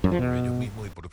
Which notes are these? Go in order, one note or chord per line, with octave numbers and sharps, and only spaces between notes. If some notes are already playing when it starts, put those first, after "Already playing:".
F#2
F3
B2